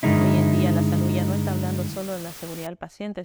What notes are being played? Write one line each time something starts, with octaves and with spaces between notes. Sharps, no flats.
G2 D3 D#3 G#3 D#4 E4